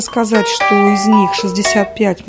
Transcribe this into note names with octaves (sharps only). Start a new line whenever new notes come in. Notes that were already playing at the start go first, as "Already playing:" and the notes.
C#6
A#4 B4
G4 D5
F#5
B5
A#4
F#4 E5